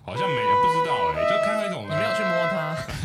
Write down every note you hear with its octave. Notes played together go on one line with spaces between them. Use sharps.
B4 B5
D#5 E5
C5 E5